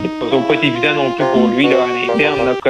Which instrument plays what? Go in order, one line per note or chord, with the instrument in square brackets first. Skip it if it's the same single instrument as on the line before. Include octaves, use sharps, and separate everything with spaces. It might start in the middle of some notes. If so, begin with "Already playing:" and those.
Already playing: [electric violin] D#4
[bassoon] C#3 [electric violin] E4
[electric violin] F4
[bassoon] C3 [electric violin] F4
[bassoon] B2 [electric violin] F#4
[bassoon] A#2 [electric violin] G4
[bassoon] A#2
A#2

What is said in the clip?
Euh, ça va pas être évident non plus pour mm. lui là, à l'interne.